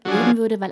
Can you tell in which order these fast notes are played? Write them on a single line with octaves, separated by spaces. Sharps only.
F#3 D4 G#4 F3